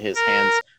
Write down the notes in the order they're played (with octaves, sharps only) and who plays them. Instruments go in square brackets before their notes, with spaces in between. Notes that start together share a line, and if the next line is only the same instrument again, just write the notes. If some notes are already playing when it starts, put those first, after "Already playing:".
[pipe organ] A#4